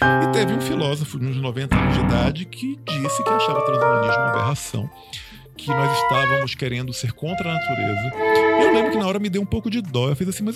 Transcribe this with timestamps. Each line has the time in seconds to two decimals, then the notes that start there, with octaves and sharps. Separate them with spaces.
0.02 C3 G#5 G6
1.71 B1 G2 C#3
2.88 D#5
3.04 C#5
3.26 A4
3.55 D5
3.81 A#4
4.09 F5
4.34 C5
5.69 A#4 F5 B5
6.14 C#5
7.29 F5
8.16 E4 A4